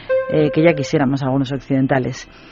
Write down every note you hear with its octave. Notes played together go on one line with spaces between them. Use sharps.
C5